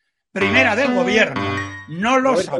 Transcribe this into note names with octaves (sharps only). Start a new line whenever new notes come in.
G2
E5
B3
G2
A#6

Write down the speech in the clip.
primera del gobierno, no lo sabía.